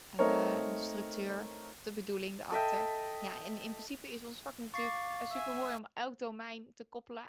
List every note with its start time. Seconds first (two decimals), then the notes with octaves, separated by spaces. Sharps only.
0.19 A3 C4 D#4 A#4 C#5
2.52 A4 D#5 E5 G5
4.74 F5 C#6 D6 A6 C7
5.31 E5 G#5